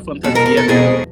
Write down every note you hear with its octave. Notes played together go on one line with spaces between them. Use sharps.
B2 G#3 C4 A4
A#4
A#4
A4
B2 G#3 C4 G#4